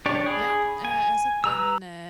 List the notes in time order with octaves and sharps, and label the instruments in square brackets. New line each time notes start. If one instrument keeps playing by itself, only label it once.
[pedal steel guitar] D4 G4 C#5 D5
G#4 B5
G#5
B4 A#5 E6